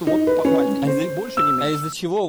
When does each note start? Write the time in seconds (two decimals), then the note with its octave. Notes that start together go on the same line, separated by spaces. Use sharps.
0.07 D#4
0.27 B4
0.45 C#4
0.87 C5
1.37 E6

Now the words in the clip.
вот похвальный. А из- больше, не меньше. А из-за чего